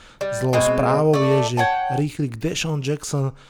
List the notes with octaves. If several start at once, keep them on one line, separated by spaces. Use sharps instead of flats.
G3
B2 G#3 C4
A3 D5
C#5 F#5 G5 A5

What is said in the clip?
Zlou správou je, že rýchlik Deshaun Jackson